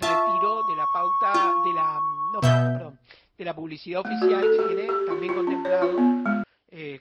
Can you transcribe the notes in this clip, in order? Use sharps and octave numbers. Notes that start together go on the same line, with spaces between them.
F4 E5 A5 C#6
F4
B2 E5 G6
A3
F#4
A4
G4
G4
F4
F4
C#4
C#5
F4
B3
G#3